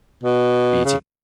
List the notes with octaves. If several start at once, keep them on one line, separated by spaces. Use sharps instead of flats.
B2
C#3